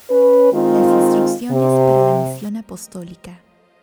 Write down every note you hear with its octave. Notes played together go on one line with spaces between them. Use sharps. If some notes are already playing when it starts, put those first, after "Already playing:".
C#4 B4
D#3 G#3 C4 F4
C3